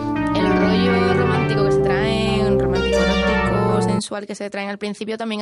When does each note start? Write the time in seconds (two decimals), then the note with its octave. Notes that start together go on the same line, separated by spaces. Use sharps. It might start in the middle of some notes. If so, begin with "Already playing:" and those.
Already playing: A2 D4
0.15 A#1 D#4
0.38 F#3 F#4
0.50 G4
0.61 F#2 F#4
0.74 G4
0.85 F#3 F#4
0.96 G4
1.08 D3 F#4
1.24 A4
1.34 C3 G4
1.56 C2
1.80 C3
2.03 C2
2.27 C3
2.50 C2
2.74 C2 A#4
2.92 D5
2.97 F#3
3.10 A#4
3.22 F#3 A4
3.45 A#2
3.68 F#3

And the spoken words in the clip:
el rollo romántico que se traen, romántico erótico, sensual que se traen al principio también